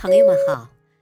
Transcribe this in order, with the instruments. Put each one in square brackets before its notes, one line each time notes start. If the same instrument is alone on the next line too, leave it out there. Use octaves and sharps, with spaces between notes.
[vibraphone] C#5